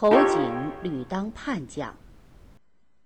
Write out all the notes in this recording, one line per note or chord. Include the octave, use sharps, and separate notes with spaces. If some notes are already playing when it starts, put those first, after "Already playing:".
D#4 F4 G4 A4 C#5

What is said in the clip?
侯景屡当叛将。